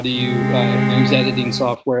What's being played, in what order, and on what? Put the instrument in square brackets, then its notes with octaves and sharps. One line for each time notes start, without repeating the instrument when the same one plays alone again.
[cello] C3 G#3